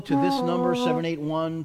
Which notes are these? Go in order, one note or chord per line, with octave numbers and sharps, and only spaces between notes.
C#4
B3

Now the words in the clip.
to this number, 781